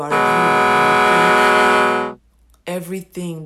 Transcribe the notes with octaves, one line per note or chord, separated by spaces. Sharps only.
B2 F#3 G#3